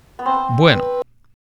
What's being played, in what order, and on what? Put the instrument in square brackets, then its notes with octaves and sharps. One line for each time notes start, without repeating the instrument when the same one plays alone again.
[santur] B3
[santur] C4 [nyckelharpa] C5
[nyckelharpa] B4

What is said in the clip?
Bueno,